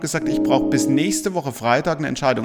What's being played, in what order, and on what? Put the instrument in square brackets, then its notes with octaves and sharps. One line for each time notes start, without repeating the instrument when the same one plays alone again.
[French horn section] A#2 G#3 C#4 D#4